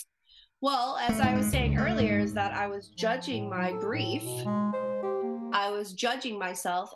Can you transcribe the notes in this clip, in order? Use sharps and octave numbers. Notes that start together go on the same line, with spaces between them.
A3
G#2
G#3
C#2
A3
G#2
F3
A2
F#3
A4
A2
B2
G#3
C5
G4
A#3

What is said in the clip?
Well, as I was saying earlier, is that I was judging my grief. I was judging myself.